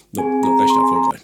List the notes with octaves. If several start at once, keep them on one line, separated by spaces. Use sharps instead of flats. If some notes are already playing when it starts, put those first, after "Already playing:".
C4 G#4 G#5
A#5
C6
G#5
A#5